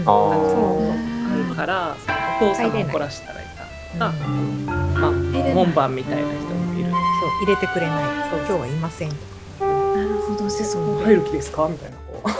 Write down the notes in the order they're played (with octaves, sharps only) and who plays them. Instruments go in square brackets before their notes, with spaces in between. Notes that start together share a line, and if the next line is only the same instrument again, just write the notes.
[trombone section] D#3
[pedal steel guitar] E4 G5 B5 C6
[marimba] C3 G3 G#3 D4
F2 C#3
C#4 F4 F#4
C4 C#4 D#5 F5
[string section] D3
F3
C6
F#5
D4
[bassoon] G4
G#4